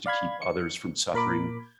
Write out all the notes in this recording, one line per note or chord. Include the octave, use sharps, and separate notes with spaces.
D5 F5 B5 G#6
C#7
A#2 A#4 B5 D6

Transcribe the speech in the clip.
to keep others from suffering